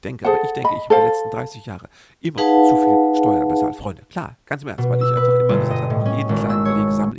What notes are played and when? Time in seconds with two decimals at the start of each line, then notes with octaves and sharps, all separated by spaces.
0.24 G#4 A4 C5 F#5
0.64 D#5 B5
0.90 A4 C5 F5
2.38 D#4 G#4 B4 F5 F#5 A5
4.78 B2
5.01 E6
5.17 B4
5.49 G1
5.71 D#5
5.90 A2
6.05 C#4
6.29 G#1
6.50 E6
6.65 C#5